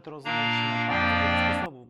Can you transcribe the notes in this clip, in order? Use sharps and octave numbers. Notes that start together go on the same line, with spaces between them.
A#2 A#3 D4 F5 A#5
F2 F3 A#3 D4 D5 G5